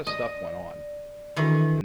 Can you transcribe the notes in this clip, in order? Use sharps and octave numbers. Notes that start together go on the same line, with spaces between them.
D5 D#5
D#3 E3 D4 F#4 A4